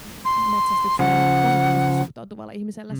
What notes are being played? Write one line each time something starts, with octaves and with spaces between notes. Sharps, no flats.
C6
C#3 F3 F#5